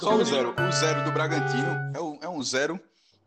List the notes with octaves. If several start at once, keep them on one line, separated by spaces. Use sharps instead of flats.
F#3 A#3
C#3 A4 D5 E5 E6 F#6
G4 G#4 F#5